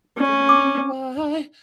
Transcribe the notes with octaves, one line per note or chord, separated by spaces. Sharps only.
C#4
D6